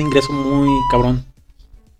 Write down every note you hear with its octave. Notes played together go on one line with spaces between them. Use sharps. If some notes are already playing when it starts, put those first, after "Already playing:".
C6
C6
B5